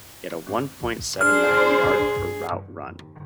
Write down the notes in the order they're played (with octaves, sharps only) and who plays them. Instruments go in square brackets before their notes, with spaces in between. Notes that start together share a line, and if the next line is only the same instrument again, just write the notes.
[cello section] D4 C5 [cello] G#4 [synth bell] F6